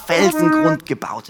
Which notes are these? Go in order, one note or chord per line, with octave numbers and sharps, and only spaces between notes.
C5
D4
F4
D#4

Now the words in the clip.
Felsengrund gebaut